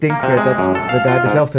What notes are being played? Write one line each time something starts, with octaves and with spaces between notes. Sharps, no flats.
A#3
C3
G#3
F#2
A4
F5
F4
G#2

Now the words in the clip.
denk dat we daar dezelfde